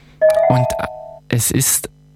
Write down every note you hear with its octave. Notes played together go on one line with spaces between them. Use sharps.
D#5
G#5
E5
F#5
A5